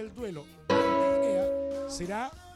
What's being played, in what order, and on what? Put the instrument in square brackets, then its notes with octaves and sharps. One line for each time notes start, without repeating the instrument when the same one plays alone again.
[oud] C#4 E4 B4